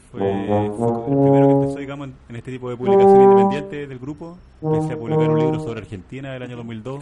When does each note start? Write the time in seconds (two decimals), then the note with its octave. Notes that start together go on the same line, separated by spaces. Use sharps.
0.17 G2
0.47 G#2
0.78 A#2
1.08 C#3
2.85 G3
4.63 D#3
5.08 D#3